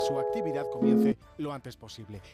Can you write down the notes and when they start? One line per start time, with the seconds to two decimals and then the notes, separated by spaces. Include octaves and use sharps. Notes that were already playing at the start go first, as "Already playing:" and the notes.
Already playing: G#4 B4 E5 G#5
0.82 A3 C4 F4 G#4